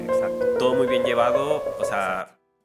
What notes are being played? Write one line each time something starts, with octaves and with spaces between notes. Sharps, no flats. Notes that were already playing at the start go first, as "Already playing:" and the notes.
Already playing: F3 A#3 D#4
C5
B4
A#4
B4
C5
C#5
D5
C#5
C#5
C#5
C#5